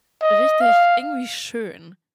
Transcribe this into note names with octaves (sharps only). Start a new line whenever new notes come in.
D#5
F5